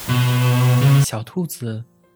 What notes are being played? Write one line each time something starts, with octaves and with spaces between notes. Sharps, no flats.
B2
C#3